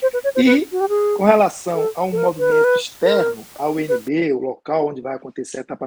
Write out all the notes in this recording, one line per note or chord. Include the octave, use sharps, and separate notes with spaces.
C5
B4
C#5
C5
B4
F#4
G4
G#4
A4
A4
A#4
B4
A#4
B4
A#4
B4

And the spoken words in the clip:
E com relação a um movimento externo, ao UNB, o local onde vai acontecer a etapa